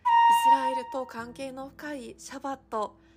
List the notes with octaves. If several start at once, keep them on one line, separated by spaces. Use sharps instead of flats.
B5
A#5